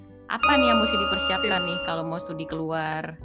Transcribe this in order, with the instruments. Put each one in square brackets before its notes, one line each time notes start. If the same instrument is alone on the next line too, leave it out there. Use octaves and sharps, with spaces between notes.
[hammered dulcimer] C#4 D#4 D5 [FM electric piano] D#6 [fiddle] F6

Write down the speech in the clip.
Apa nih yang mesti dipersiapkan Tips. nih kalau mau studi keluar?